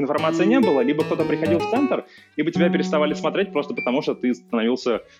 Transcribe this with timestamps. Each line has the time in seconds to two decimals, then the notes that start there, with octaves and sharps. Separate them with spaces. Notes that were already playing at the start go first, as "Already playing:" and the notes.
0.18 E3
0.63 A4
1.00 E3
1.20 D#3
1.45 G2
1.60 G#4
1.76 F#4
2.55 F#3
3.77 D7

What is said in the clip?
информации не было, либо кто-то приходил в центр, либо тебя переставали смотреть просто потому, что ты становился